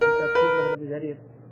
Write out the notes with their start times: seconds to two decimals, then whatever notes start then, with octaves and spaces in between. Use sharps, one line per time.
0.01 A#4
0.35 B4